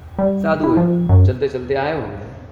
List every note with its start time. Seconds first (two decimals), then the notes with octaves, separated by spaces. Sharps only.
0.19 G3
0.63 E4
0.77 F3
1.09 F#2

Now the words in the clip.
साधु है, चलते चलते आए होंगे,